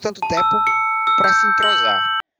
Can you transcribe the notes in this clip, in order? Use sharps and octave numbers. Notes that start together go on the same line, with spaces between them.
A5
E6
C#7
E6
G6
F#7